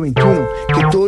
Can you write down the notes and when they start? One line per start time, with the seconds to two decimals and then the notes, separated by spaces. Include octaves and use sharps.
0.16 C3 A4 C5
0.69 D3
0.80 D#3